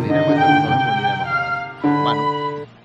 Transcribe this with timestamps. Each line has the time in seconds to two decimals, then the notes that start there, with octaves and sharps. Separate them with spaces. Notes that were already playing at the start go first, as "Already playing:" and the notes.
Already playing: C3 D#3 F3
0.10 D3 D#5
0.28 D3
0.38 G5
0.48 D3
0.67 C3 G5
1.26 F5
1.84 D3 B5